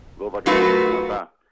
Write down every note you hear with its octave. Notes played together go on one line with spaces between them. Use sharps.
F#3 A3 F4 F#4 A#4 B4